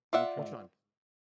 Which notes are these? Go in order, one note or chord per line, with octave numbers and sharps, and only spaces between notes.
F4 D5 E5 F#5